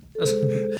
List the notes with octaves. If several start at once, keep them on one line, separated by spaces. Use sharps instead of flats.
A4
G#3 G#4 C5